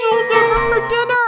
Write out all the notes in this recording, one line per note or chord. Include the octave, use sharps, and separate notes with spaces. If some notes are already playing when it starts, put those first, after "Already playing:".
Already playing: B4
A#3
C3 A#3 A#4
C3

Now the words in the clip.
Jules over for dinner.